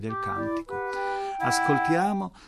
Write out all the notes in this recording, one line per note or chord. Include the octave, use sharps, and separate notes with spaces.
G4
E4 D5
G4 B4 F#5
G5
E4 F#5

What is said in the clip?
del cantico. Ascoltiamo